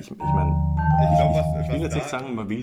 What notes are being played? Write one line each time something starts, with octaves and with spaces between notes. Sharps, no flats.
D#2 D3 F3 A#5
F2 D#3 A5
G5
D#5
F5
D#5